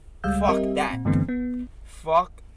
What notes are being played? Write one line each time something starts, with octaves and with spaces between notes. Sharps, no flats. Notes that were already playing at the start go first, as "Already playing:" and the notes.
C#2 G3 G#3 F5 E6 G6
G3 C4 G4 A#4 D#5 E5
A#2 C4
G2 D3 E3 A3 B3 C4
B3